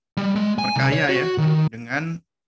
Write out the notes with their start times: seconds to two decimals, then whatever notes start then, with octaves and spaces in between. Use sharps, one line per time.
0.17 G3
0.36 G#3
0.58 G#5
0.76 C2
0.92 C#5
1.09 F#4
1.38 D#3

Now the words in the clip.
perkaya ya dengan